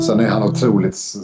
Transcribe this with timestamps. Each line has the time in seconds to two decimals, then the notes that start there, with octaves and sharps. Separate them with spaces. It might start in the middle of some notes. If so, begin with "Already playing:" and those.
Already playing: E3 E4
0.17 C3
0.47 E3